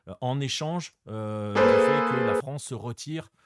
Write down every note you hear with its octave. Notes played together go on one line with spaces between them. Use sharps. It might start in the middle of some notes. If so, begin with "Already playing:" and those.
A#3 G#4 A4 B4 C5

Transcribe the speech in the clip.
en échange du fait que la France se retire,